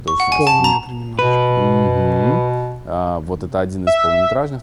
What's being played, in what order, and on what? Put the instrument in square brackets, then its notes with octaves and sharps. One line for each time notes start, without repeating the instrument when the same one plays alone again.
[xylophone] C#6
F#5
G#5
A5
A#5
[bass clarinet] B2 [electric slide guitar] B4
[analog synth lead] E5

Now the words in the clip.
тоже В снялся. полном метре немножечко, да. Мгм. А, вот это один из полнометражных,